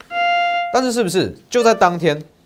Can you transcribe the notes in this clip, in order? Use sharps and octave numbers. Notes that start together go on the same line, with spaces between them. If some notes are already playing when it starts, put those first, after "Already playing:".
F5
D5